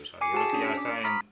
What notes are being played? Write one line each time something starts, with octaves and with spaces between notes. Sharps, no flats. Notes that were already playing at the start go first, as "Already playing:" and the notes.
G#5 D6 C7 C#7
F#4 G#4 A5
C#4 D4
B6
D6
A#5 B5 C#6 D#6 F6 B6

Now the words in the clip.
O sea, yo creo que ya está en.